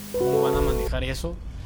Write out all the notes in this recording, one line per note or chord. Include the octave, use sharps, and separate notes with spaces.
B4
F#4
E5
A4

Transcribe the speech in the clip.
cómo van a manejar eso.